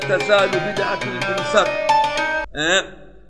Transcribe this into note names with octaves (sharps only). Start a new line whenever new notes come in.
C#3
C4
B3
D#3
E4
B2
G3
D4
D#4
A5
D4
D#4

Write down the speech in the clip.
tazalu bidatu limsak eh?